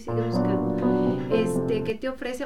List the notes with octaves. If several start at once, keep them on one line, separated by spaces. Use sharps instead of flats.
A#2
F#3 B3 D4 F#4
A#2
F#3 B3 D4 F#4
C3
F3 A3 C4
C3